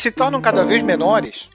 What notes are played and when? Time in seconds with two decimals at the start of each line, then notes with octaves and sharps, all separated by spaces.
0.17 D#3
0.52 A#3 D4 A4 C5
0.85 D#3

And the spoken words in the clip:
se tornam cada vez menores.